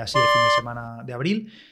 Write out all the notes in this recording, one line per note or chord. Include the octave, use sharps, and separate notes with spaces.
D5 C6